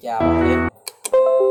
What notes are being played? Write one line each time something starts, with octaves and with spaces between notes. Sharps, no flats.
E2 E4
F#4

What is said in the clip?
tra và thêm.